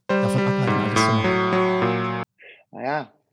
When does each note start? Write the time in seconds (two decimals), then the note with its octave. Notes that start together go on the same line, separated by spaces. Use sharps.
0.09 G3 C5
0.38 G3
0.67 G#2
0.96 A2
1.24 F#3
1.53 F#3
1.82 A#2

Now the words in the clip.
davon abhalten, alles zu machen? Naja,